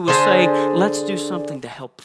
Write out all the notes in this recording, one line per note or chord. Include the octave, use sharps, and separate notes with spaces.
D3 D4 G#4 C5